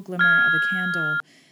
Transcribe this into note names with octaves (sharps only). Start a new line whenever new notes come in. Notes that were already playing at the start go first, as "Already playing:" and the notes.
F6 G#6